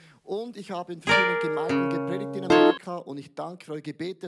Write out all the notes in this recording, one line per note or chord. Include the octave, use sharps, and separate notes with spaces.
G#4 A#4 D5
C#3
D#4 F4 A4 C5 C#5